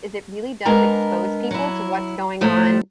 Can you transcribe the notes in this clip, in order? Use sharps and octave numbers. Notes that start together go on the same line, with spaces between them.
G#3 B3 D4 A#4 A#5
F#3 E4
A2 F3 A3